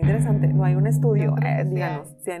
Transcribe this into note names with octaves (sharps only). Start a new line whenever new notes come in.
D3 D#3 G3 B3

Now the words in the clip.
interesante. No hay un estudio, eh, díganos, si hay,